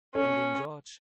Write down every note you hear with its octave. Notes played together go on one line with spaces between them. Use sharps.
C#4 A4 C#5